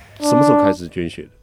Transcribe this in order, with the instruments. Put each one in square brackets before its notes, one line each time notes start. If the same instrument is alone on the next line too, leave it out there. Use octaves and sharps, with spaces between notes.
[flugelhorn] D4